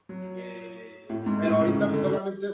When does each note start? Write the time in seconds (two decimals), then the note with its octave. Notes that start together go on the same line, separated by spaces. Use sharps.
0.09 F#3
1.10 A2
1.26 G#2
1.43 A2
1.60 C#3
1.76 D3
1.93 D3